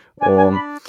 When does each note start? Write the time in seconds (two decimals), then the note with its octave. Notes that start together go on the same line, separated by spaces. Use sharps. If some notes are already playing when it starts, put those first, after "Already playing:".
0.20 D4 D5 G#5
0.36 G#5
0.53 B5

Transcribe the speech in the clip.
och